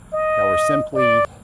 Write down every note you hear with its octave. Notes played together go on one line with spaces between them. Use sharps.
D#5
D5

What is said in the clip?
that were simply